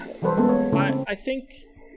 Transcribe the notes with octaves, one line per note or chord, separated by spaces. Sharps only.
E3 F#3 G3 A4 B4 C5
G#3 A#3 B3 C#4 G#4 A4
C#5
C#3 A3 C#4 E4 A4
C4